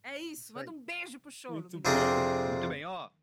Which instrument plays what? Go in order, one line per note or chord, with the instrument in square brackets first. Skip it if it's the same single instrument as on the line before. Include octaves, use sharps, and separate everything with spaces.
[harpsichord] F2 C3 C4 D4 G#4 A#4